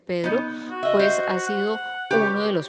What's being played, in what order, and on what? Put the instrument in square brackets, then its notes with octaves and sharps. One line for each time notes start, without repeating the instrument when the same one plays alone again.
[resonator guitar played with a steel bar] B3 D#4
[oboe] F#4
[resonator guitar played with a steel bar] D#5 E5
C5
[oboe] F#5
[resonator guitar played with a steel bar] G4 B4 C#5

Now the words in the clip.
Pedro, pues ha sido uno de los